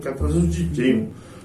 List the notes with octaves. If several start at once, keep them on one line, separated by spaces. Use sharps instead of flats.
D#2
D3
A3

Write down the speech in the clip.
Quero trazer os DJ, mano.